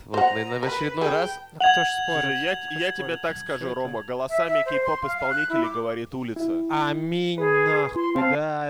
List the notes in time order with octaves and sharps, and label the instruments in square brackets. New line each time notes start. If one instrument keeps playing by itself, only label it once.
[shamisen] C5 F#5 [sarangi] A#5
[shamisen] A#4 [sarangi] B4
[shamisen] G#4 [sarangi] G5
[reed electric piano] F#5 [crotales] G#6 F7 F#7
[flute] E5
E5
C5
C6
F5
F5
F#6
E4
D6
[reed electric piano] E4
[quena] G#4 [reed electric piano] B4
[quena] C6
[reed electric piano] C4 C5 A5 [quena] F5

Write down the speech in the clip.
вот. На- на- в очередной раз Да кто ж спорит? Слушай, я, Кто я спорит? тебе так Что скажу, это? Рома, голосами кей-поп-исполнителей говорит улица. Аминь, нахуй, да,